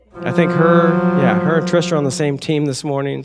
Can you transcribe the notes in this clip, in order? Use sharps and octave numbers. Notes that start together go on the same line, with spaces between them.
F3 F#3